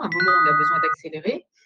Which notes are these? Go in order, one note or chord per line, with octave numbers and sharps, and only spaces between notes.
B6
F#6
D#6